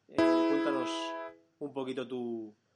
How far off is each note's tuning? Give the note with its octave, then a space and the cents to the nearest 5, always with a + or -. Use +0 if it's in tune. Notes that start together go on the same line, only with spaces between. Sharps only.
E4 +0 G#4 +5 B4 +30